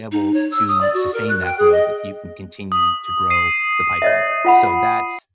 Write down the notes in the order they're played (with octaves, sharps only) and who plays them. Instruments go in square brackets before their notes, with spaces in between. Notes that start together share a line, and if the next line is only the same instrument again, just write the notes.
[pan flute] D#4
C#5
E6
D#6
D5
F#4
A#4
F#6
G5
G#4
D#5
[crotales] D#6
C7 D#7
[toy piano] C#5 D#5 E5
F4 F#5 B5